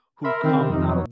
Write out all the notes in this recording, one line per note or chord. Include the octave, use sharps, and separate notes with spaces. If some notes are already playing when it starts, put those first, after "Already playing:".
A#4 E5 B5 C6
D#3 C4
C3
F2 D#4
F#3